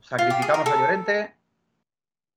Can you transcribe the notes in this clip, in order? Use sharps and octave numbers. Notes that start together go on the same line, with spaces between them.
F4
G4
G#4
A#4
A4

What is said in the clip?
¿Sacrificamos a Llorente?